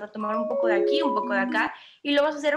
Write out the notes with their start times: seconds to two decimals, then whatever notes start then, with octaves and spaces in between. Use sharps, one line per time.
0.20 C#6
0.34 D#5
0.51 C#5
0.63 F4
0.76 G#4
0.87 C#5
1.03 B5
1.23 B3
1.49 D#4